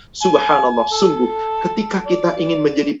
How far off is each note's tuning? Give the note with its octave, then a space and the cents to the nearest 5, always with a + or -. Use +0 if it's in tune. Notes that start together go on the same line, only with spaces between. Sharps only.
G#5 +40
A4 +0
D5 -15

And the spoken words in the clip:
Subhanallah, sungguh ketika kita ingin menjadi